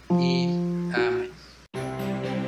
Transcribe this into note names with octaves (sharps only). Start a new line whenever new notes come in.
F3
F#4